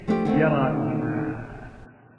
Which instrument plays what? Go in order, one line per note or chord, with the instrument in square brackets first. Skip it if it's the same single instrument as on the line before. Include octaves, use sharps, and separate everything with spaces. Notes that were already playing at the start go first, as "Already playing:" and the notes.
[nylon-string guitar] F3 A3 D4 E4 G4
D3 D#3 A3 C4